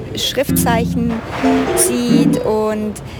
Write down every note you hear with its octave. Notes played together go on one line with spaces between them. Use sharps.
D2 G#2 D#3 F3 C4
C4 A4 F5 A5
F4 F#4 G#4 A#4 E5 G5
E3 G3 G#3 A#3 C#4 D4
B4